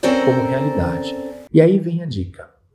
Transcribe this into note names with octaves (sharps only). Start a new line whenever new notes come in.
C4 C#4 A4 A#4 C5 D5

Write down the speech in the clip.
como realidade. E aí vem a dica.